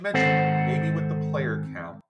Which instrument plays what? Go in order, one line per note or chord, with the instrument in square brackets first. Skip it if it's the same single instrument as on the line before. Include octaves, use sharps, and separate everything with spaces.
[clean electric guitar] G#2 D#3 C4 A4 C5 F#5